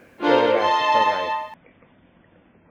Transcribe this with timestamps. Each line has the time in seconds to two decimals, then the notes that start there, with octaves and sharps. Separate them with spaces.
0.22 D4 F4 A4 A#4 C5
0.58 D#5 A5 C6